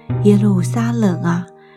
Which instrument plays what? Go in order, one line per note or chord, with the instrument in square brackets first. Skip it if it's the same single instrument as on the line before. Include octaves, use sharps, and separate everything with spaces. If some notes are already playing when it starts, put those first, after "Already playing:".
[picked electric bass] B2